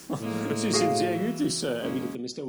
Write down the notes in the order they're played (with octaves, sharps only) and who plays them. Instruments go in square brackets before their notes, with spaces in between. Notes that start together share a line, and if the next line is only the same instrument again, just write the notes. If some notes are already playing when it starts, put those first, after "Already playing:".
[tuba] A2 [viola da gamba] G#3 A#3
[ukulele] F#4 G#4 F5
[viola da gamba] E3
[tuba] F#1 [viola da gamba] G#3 A#3 C#4